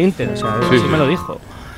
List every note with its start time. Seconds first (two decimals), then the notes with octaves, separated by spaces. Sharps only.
0.23 B2 G#3 E7
0.42 C#6 D#6
0.62 F3 C6